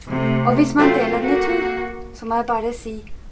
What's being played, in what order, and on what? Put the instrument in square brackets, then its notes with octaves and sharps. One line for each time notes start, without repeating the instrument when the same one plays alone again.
[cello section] C3 A3
[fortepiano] F#3 A3 C4 [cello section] F4
[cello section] A#3 F#4